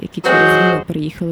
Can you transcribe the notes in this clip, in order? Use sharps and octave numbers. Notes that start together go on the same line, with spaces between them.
F#3 G#3 F#4 C5